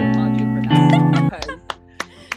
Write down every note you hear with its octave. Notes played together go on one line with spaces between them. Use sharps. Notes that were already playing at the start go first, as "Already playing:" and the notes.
Already playing: B2 A3 C#4
C#3 E3 B3 D4
C#4